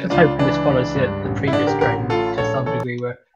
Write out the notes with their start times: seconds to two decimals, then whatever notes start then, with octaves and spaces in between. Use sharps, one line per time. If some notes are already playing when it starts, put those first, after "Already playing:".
Already playing: C#3
0.10 C#2 D4 F4
0.39 E3 D4
0.68 C#2
0.96 G2
1.25 A1
1.47 E4
1.52 D3 D4
1.67 G4 A#4
1.81 A1 G4 A#4
2.09 A2 F4 A4
2.38 A#1 A4 C#5
2.66 E3 A4 C#5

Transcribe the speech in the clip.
I'm just hoping this follows the, the previous trend to some degree, where